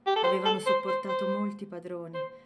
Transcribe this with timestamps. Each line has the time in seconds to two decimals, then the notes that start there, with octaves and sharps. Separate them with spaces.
0.07 G4
0.16 A4
0.24 C5
0.45 A4
0.66 C5
0.88 C5
1.09 C5
2.14 C5